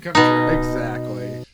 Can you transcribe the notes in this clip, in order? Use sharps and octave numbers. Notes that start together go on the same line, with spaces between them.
B2 D#4